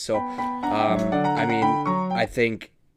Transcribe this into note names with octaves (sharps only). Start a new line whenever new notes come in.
B3 G5 B5
B3 G5 B5
D4 F#5 A#5
E5 G5
F#3
C#5 E5
D3 D5 F#5
F#5 A#5
C#4 F#5 A#5
F#5 A#5
D3 G5 B5
F#3 A#5 C#6
G5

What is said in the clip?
So, um, I mean, I think